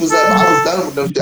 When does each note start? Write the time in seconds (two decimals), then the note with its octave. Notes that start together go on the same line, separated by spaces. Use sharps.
0.11 A4
0.39 A4